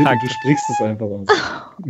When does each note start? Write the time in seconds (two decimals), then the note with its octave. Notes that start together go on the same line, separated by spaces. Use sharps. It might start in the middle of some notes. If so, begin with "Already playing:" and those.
Already playing: A5
0.53 G#5
0.61 A5
0.70 G#5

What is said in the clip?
Und du sprichst es einfach aus.